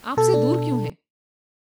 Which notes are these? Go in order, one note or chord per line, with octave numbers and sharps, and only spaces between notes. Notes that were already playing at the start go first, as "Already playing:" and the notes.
B2 A4
D4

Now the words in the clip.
आपसे दूर क्यों हैं?